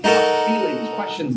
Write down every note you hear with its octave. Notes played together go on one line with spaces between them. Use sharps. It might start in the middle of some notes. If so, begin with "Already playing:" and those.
D#4 F#4 A4 A#4 D#5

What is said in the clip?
thoughts, feelings, questions,